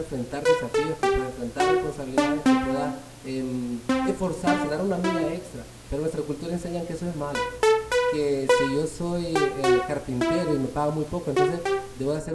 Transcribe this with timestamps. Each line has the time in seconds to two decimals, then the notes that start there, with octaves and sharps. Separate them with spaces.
0.45 B4
0.74 A4
1.03 G4
1.60 F#4
2.18 D4
2.46 C4
3.89 C4
4.47 D4
5.04 E4
7.35 B4
7.63 A4
7.92 B4
8.49 B4
9.36 G4
9.64 F#4
10.21 E4
11.36 F#4
11.65 G4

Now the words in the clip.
enfrentar desafíos, que pueda enfrentar responsabilidades, que pueda em, esforzarse, dar una milla extra. Pero nuestra cultura enseña que eso es malo. Que si yo soy eh, carpintero y me pago muy poco, entonces debo de hacer